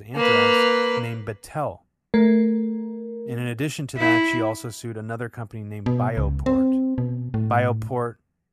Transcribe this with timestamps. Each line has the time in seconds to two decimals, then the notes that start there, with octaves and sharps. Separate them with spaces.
0.15 A#3 B4
2.14 A3 A#4
3.98 E4
5.86 B2
6.17 C#2
6.46 C4
6.98 B2
7.34 A2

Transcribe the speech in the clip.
anthrax named Battelle. And in addition to that, she also sued another company named Bioport. Bioport